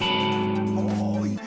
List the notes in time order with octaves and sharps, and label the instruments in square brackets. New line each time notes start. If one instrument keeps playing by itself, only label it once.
[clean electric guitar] G#2 F#3 F#4 A5 B5